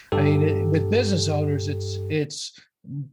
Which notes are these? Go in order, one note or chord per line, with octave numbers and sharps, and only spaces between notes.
G2 G4 A4